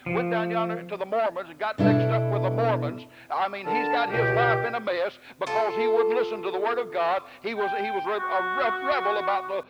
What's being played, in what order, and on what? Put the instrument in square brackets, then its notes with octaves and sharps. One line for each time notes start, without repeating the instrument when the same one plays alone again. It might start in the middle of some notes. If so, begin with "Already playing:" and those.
[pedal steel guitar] F3
[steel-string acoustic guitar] B2 D4 E4 A4
[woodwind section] D3 A#4 A5
C#2 B2 G4
[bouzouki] F4 A4
[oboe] G5
F#4